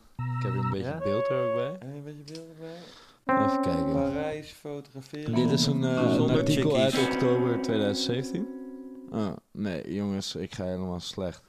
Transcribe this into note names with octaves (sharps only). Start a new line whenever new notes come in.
B2 A#5 E6
C#5
C4 C#4
C3 E3 A#3 B3
A#2 A3 C#4 D#4 F#4
C#5
C4 C#4 F#4 B4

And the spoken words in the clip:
ik heb hier een beetje Ja? beeld er ook bij. een beetje beelden bij. Even kijken. Parijs fotograferen. Dit is een, eh, een artikel chickies. uit oktober 2017. Oh, nee, jongens, ik ga helemaal slecht.